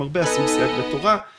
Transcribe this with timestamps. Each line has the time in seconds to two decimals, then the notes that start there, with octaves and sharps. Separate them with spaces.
0.22 B3 D#4 A4 B4 D#5 G#5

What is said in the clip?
הרבה, עשו סייג לתורה,